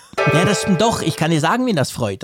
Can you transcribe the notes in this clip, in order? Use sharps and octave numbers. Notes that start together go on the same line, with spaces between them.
G4 A4 C5 D5 E5 G#5